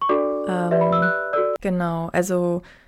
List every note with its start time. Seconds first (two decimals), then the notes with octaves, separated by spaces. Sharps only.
0.02 C#6
0.09 D4 F#4 A4 D5 D6
0.71 G4 B4 D5 E5
0.81 B5
0.93 E6
1.02 F#6
1.33 F#4 A4 D5 E6